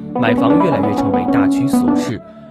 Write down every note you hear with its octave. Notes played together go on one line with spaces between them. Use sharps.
B3
B3
C#4
D4
E4
C#4
B3
C#4
B3
C#4
B3
D4